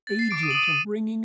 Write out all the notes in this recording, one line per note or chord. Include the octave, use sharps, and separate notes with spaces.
A6
C7
D6 D7
D#6 D#7
F#7
D#6 D#7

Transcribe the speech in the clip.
agent of bringing